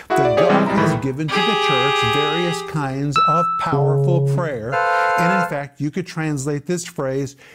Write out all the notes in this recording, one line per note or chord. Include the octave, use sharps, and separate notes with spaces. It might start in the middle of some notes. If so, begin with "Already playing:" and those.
E4 F#4 G#4 E5 F#5
D5
G4 G#4 C#5 D5 E5
C3 E3 G3 G#3 C4 C#4
A#1 G3 G#3 E4 A#5
A2 D#3 E3 G#3 A4 B5
G4 G#4
E6
C#3
A4 B4 C5 F5 F6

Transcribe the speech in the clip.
that God has given to the church various kinds of powerful prayer. And in fact, you could translate this phrase